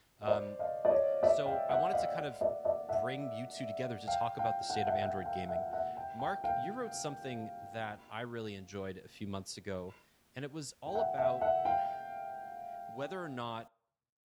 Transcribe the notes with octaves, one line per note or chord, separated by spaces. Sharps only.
D#5
C5 D5
D#5 F5
D5
C#5 D#5
D5 E5
F5 G5
E5 F#5
D#5 F5
D5 E5
D5 E5
E5 F#5
F5 G5
F5 G5
F#5
F5
E5 F#5
E5 F#5
F5 G5
G5
E5 F#5
F5
E5 F#5
G5
G5
F5 G5
G5
E5 F#5
E5 F#5
E5 F#5
F5 G5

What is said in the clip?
Um, so I wanted to kind of bring you two together to talk about the state of Android gaming. Marc, you wrote something that I really enjoyed a few months ago, and it was all about whether or not